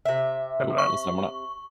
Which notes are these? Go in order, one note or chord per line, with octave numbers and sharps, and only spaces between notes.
C3 E5
C#6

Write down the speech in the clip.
Jo, det stemmer det.